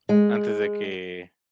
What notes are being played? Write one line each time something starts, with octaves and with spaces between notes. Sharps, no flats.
G#3